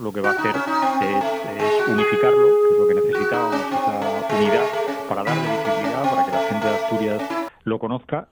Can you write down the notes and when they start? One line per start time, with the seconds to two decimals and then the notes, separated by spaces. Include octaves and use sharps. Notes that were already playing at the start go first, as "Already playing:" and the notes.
0.24 F#4
0.38 D#4
0.54 C#4
0.67 D#4
0.82 C4
1.02 C4
1.21 A3
1.59 G#3
1.79 F#4
1.98 G#4
3.14 F#4
3.33 D#4
3.52 C#4
3.71 C4
4.02 A3
4.29 G#3
4.45 A3
4.59 G#3
4.73 A3
4.88 C#4
5.27 D#3
5.46 A3
5.65 A3
5.84 C#4
6.04 C4
6.33 A3
6.62 A3
7.19 C#4
7.30 E4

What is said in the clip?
lo que va a hacer es, es unificarlo que es lo que necesitábamos esa unidad para darle visibilidad para que la gente de Asturias lo conozca.